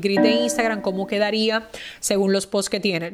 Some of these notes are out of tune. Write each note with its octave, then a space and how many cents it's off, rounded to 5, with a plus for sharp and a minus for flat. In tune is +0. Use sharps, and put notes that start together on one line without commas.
B3 -15 D#4 -10 D5 +0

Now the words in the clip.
grid de Instagram, cómo quedaría según los posts que tiene.